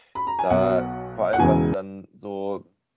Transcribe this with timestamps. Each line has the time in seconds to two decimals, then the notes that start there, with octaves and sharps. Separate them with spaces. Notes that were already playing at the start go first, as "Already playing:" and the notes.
0.15 B5
0.27 A#5
0.39 G#5
0.50 B1 B2 F#3 F#5
1.33 F#5
1.38 E1 E2 C#3 E3 G#5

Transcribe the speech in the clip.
da vor allem, was dann so